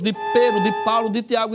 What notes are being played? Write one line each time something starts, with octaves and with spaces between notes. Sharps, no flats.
G#4 A5